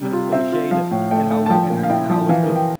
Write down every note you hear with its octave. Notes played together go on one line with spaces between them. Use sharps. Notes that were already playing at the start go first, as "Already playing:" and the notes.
Already playing: C3 G3
F4
C4 E5
F4
F3 F5
A2
A3 G5
A3
A5
F3 G5
A#2
F5
E4 G5
F3
E3 F5
A#4
E3
G5